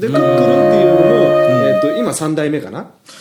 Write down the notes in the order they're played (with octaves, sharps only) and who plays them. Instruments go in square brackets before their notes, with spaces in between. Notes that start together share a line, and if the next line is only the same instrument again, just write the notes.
[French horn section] D3 F4 C#5 [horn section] D#5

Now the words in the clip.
で、クックルンっていうのも、えっと、今3代目かな。